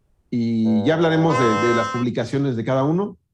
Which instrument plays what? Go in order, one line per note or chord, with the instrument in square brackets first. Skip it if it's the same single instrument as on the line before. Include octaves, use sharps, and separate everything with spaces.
[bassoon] G2
[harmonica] C4 C5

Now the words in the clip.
y ya hablaremos de, de, las publicaciones de cada uno,